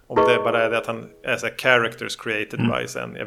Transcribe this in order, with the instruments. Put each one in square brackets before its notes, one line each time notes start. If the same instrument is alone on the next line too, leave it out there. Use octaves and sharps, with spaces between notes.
[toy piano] E4 G#4 B4 D#5 C#6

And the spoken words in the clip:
Om det bara är det att han är så här characters created by sen, jag